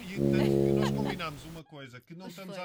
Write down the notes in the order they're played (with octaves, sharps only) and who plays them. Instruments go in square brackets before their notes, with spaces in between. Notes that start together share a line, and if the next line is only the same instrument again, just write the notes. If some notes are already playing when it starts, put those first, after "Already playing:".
[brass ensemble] C#2